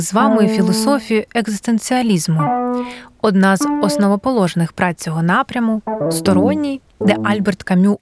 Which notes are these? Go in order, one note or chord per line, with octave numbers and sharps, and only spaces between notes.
A3
D4
B3
D4
A3
D3
E3
G2
A2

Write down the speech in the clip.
з вами філософію екзистенціалізму, одна з основоположних праць цього напряму сторонній, де Альберт Камю